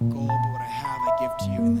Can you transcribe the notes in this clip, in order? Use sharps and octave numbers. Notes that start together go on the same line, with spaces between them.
A#2
A5
B5
E5
G2
A#3